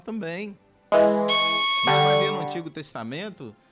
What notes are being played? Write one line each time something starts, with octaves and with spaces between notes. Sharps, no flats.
E3 G#3
C#6
D3 G3